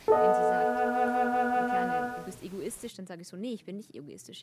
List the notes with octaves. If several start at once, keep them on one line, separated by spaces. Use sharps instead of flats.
B3 A4 D#5